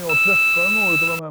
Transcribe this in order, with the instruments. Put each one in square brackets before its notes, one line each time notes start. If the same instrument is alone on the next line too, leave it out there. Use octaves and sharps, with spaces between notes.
[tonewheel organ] E6